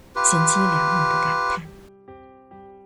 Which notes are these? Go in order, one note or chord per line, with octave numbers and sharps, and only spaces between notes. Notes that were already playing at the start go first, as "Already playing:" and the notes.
F4 G4 B4